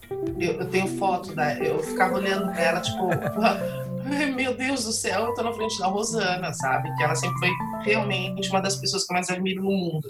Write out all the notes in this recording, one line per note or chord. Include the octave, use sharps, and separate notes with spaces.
C3 G4
E4
G3 F#4
A4
C3 F#4
F#4
B3 E4
F#4
G3
B3
G3 G4
A4
B3 A4
B4
A3 C5
D5
F#3 E5
G5
A3 C5
E5
A3 G5
F#5
A3 E5
D5
F#3 E5
D5
C3 C5
F#3
A3
G2
G2
G2
G2 A5
B5
G2
C6
A3 B5
A3
E3
E3
C3 A5
G5
C3 A5
B5
C3
D6
E3 C6
B5
A3 A5
E5
C3 C5
D5
F#3
C3
C3